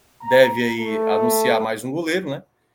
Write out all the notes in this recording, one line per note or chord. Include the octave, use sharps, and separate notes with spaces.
A#5
A3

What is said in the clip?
deve aí anunciar mais um goleiro, né?